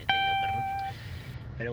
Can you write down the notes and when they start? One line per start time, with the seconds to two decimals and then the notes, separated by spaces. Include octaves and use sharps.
0.09 G5